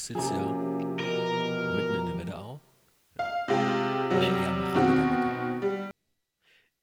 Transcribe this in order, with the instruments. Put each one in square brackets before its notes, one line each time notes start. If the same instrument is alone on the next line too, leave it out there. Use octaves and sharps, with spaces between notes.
[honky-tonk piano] C3 G#4 [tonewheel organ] F3 [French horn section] A#3 C#4 F#4
[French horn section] B2 [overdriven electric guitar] A#4
[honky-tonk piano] F5
C3 G#3 F4 G4
C3 F#3 G3
B2 D#3 C4 F#4
G3